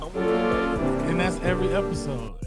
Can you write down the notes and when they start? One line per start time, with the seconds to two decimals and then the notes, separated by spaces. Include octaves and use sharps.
0.15 F#3 A#3 C#4 F4 A4 D5
0.79 C3 E3 G3 A#3 D4
1.43 B2 D3 G3 A#3 D4 G4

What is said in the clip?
Come with me, buddy. And that's every episode.